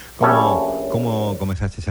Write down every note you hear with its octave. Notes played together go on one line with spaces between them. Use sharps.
A#1 A2 G3 C#4 A4 G#5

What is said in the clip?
¿Cómo, ¿Cómo comenzaste